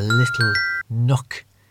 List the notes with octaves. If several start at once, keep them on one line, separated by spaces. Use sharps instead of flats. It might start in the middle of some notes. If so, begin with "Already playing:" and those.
F6
G6
B6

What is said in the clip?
little nook